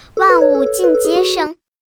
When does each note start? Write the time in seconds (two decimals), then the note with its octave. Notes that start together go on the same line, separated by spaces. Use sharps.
0.17 A4
0.30 B4
0.41 C#5
0.55 A4
0.66 A4
0.84 B4
0.95 A4
1.05 G#4
1.16 F#4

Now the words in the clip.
万物尽皆生。